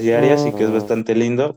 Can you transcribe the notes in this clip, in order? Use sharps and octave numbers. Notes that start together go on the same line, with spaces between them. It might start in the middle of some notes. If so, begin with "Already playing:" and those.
D3
G#2